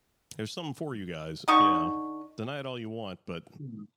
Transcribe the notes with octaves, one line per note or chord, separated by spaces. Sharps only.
D3 D#4 C#6